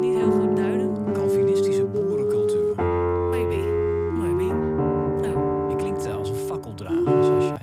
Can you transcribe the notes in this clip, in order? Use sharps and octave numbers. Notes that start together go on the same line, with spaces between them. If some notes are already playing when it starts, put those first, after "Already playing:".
Already playing: D3 D4 F#4
A3
G#2 G#3
G2 G3 G4
G#4
G4
G#4
F2 F3 A4
G4
G#4
E4
F4
F#4
D#2 D#3 G4
D3
D3
D3
E4
F4
D3 F#4